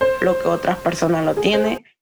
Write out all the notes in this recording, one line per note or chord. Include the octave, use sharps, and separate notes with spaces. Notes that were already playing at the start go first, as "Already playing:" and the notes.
C5
G#4
C5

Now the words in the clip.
lo que otras personas lo tienen,